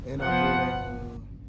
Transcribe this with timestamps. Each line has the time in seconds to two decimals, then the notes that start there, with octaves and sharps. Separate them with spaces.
0.22 F3 B3 F#5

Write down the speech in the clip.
and I bought a